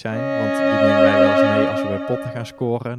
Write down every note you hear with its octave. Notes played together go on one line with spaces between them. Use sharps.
C#4 D#5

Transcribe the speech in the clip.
zijn. Want die nemen wij wel eens mee als we potten gaan scoren.